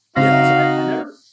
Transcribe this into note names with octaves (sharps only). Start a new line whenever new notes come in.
C#3 C4 D#4 F#4 F5 A#6